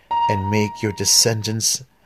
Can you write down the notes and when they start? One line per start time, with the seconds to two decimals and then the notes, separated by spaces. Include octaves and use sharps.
0.11 A#5